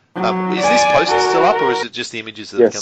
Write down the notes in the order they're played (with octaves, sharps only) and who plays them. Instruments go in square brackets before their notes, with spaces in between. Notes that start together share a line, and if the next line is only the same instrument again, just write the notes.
[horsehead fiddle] F#3
D5 G#5
F#4 A#4
A#4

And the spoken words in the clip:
Um, is this post still up, or is it just the images that have Yes,